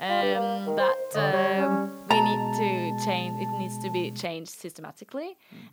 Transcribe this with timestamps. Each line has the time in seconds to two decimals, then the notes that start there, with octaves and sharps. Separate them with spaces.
0.09 F4
0.22 G2
0.35 A#3
0.67 D#3
0.80 C5
1.15 D3 C#5 D#5
1.33 G3 C#5
1.56 C#4
2.11 B2 G#3 A5 A#5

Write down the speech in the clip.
Um, that. Um, we need to change it needs to be changed systematically mm.